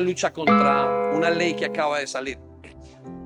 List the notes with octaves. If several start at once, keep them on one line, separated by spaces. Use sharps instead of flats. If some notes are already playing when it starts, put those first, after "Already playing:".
G#3 B4 F5 D6 E6